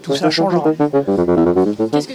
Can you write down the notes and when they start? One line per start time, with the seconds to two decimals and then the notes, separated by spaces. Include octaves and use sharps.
0.09 C#3
0.23 D#3
0.38 E3
0.51 F3
0.65 D#3
0.80 D3
0.93 C#3
1.08 G2
1.17 F2
1.27 F2
1.36 E2
1.46 F2
1.56 F#2
1.65 G#2
1.79 A2
1.93 D3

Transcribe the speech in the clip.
tout ça changera. Qu'est-ce que